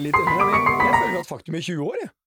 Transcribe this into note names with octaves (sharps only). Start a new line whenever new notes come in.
C6 C7
B5 B6
D6 D7
C#6 C#7
C6 C7
B5 B6
A#5 A#6